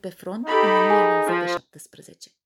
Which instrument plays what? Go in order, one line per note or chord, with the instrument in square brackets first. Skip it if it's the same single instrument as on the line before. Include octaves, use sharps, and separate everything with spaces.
[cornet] D#4 [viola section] G4 A4 B5
[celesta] G#4 G#5
[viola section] F3